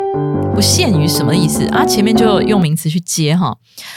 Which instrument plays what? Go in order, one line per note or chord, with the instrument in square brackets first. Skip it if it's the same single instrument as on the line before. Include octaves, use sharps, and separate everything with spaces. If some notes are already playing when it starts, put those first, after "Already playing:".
Already playing: [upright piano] G4 G5
D3
G1
G1
G1
D3
D3
D2
D2
B2 F#4 F#5
B2
C#2 F#4 F#5
B2